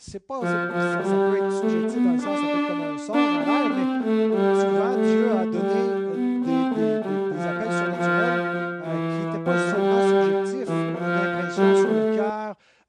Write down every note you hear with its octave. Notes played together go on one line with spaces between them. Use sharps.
F3
F3
G3
A3
B3
D4
D4
D4
C4
A3
G3
A3
G3
B3
C4
A3
G3
F3
F3
F3
E3
F3
G3
E3
F3
G3
A3